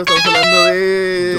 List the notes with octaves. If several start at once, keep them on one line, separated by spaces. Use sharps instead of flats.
C#5
G#5
A4
F5
E5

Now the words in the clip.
Estamos hablando de.